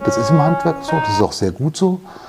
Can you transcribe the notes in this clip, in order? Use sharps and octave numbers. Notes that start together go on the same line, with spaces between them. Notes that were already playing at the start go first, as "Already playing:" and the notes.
Already playing: C#4
D#4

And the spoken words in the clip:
Das ist im Handwerk so, das ist auch sehr gut so.